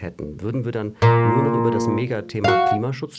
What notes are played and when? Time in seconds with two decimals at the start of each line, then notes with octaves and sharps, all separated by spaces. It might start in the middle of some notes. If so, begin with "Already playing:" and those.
1.02 A#2
2.44 F#4 F5